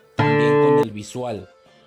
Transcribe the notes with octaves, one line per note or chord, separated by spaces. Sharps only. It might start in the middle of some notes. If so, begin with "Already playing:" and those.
D3